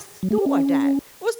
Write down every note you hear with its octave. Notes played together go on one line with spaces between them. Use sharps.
F#3
A3
G4
C#4